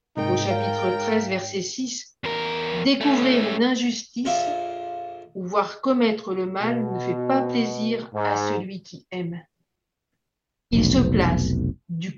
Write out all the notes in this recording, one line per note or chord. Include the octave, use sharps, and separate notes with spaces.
G#2 C3 G#3 D#4 A#4 G5
A#4 F5
E2 A#4
A3 C#4
A#1 F2 A#2 F4 E5
B2
G#2
F1 B1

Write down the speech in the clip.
au chapitre 13 verset 6, découvrir une injustice ou voir commettre le mal ne fait pas plaisir à celui qui aime. Il se place du